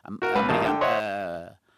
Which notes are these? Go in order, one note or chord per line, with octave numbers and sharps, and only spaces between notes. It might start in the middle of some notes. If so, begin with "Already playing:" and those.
F#4 A#4
C#2 B4
A#1 G2 D#3 A#3 A5
D3 G5
C5 C#5 D#5 E5 F#5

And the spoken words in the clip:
A, Mariana, a